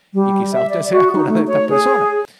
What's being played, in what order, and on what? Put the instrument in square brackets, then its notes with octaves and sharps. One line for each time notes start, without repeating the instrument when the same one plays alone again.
[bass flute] G3
E5
D5
F#4
D#4
A3
C#5
G#4